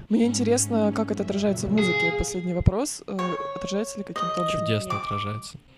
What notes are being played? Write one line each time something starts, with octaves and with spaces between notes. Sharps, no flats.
G#2 C#4
F#2 E5
A#2 C#3 F#3
G#4 F5
C#5
D#5
D6